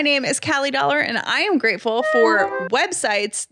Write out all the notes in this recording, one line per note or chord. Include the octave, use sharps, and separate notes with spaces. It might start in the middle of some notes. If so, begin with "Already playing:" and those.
D#5
E4
G4
C5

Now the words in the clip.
name is Callie Dauler, and I am grateful for websites